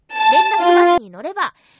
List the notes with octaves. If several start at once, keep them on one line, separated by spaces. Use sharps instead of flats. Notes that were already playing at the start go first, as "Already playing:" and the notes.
A5
F4